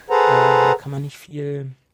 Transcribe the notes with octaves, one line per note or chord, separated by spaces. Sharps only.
G#4 A4 B4 C5 F#5 A#5